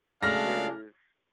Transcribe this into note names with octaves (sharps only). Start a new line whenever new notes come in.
C#3 F#3 G#3 A3 D4 F5 F6 A#6